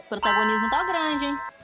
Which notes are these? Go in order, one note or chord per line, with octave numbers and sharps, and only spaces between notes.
A#5 C6 E6 G6 A6 B6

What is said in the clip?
O protagonismo tá grande, hein?